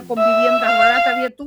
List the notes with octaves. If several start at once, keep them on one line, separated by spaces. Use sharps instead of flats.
E5
F5